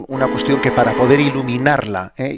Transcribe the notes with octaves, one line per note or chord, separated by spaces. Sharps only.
A#3 C4 D#4 G#4 A4 B4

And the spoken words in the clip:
cuestión que para poder iluminarla, ¿eh?